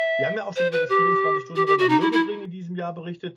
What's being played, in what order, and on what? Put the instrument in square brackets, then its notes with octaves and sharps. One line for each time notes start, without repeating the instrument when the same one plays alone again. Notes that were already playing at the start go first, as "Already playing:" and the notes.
Already playing: [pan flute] E5
C5
B4
G4
G4
G4
F#4
D#4
E4
E4